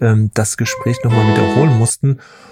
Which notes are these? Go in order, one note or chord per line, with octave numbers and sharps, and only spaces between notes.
C5
G#3 E4 F#4 A4 B4